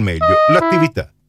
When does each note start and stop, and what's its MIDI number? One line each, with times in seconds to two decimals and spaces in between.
0.22 0.60 75
0.61 0.84 64